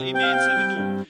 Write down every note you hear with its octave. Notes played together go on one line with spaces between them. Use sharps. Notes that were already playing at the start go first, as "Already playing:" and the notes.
Already playing: C3
C4 G5
F5
C4 G5
G3
G2